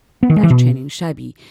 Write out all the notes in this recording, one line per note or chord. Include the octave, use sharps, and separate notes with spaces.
B3
D#3
G#3
E3
B2